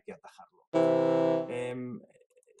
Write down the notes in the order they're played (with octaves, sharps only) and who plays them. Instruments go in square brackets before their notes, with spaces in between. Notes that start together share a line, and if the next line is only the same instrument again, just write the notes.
[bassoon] C3 [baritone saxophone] E3